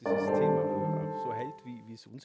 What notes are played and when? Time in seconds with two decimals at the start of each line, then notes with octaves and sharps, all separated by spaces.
0.06 G2 A#4 D5
0.27 D#3 G3 A4 C5
0.49 G2
0.70 D#3 G3